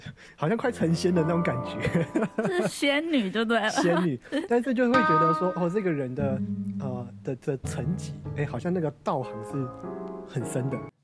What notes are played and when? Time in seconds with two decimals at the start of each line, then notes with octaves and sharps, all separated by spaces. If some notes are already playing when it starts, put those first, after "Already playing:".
0.63 F2
1.15 G2 D4 E4
1.65 G#4 G5 B5
4.94 D#4
6.20 G#2 G3 G#3
7.64 F2 D3 E3 G#3
8.24 D#1 G#2 D3
9.22 G#3 C5
9.50 A1 D#6
9.83 F#3 G#3 C4 E4 F4 G4
10.40 D#3 F#3 G#3 C#4 E4 A#4
10.69 C#2 A2 C#6 C#7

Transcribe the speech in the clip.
好像快成仙的那种感觉。是仙女就对了， 仙女，但是就会觉得说，哦，这个人的呃的的层级，哎，好像那个道行是很深的，